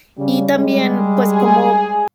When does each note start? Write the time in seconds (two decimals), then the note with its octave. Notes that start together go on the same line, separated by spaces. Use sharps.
0.17 C#3 G3
0.54 G3 G#3
1.35 G#4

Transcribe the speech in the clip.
Y también, pues como